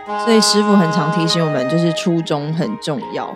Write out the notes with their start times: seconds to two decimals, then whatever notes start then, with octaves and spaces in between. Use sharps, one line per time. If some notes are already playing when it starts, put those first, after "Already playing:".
0.07 G#3
1.29 D#5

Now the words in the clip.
所以师傅很常提醒我们，就是初衷很重要。